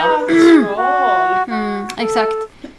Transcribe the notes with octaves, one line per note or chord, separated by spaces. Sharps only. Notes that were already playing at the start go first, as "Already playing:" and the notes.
B4
B4
A4
G#4
F#4
F#4
A4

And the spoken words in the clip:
Ja, scroll. Mm, exakt.